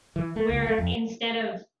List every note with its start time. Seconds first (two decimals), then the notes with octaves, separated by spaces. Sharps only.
0.16 E3
0.36 A3
0.49 C#2
0.67 A3
0.78 F2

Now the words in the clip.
where instead of